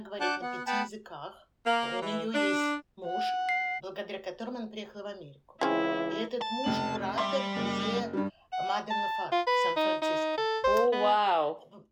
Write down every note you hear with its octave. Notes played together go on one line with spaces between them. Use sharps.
D4 F#5 A5 D6 F#6 G6
B3 F#5
B3 F#5 G5 A5 B5
A#3
E3
D4
F#5
C7
C#2 E3 C4 C#4 E4 G#4
A5
F1 C#2 F#7
G3 E5 C6
F#1
G2 G3
F#5
A5
F4
B4
D#4
D#4
A4
C5
B3